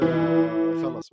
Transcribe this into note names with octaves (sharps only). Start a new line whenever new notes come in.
E3